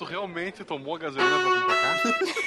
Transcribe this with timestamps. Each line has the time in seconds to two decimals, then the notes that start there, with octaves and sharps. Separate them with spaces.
1.18 F#4
1.69 E5